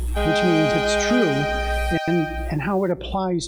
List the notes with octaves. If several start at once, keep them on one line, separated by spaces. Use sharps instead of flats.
G#3 D#5 G5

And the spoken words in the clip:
which means it's true and, and how it applies